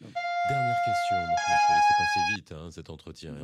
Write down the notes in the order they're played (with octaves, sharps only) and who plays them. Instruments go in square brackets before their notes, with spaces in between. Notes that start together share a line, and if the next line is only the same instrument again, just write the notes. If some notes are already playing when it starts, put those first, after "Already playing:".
[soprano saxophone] F5
[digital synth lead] G#5